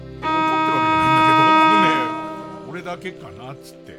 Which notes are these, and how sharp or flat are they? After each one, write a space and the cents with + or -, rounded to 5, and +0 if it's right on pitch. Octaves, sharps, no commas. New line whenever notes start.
D#4 +25